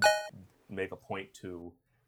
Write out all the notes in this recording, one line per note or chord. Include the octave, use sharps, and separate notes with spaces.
D#5 G#5 F#6